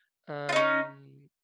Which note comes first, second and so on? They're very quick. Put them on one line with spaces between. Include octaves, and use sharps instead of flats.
F4 D#4 C#4